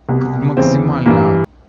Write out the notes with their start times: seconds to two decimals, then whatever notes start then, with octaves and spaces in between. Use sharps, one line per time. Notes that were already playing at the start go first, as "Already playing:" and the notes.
0.09 C2 B2
0.57 E2 C#3 E3 C4
1.06 G2 E3 A#3